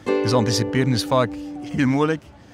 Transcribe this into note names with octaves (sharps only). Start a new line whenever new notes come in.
D4 G4 A4 B4 C5